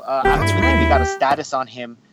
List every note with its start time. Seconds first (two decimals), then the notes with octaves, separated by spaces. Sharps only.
0.25 D#1 G4
0.41 G2 E4
0.62 D#2 E4
0.94 G4